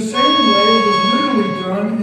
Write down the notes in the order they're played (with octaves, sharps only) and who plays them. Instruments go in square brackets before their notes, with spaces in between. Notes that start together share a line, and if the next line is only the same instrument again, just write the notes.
[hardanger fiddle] C#5 C#6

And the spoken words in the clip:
same way, it was literally done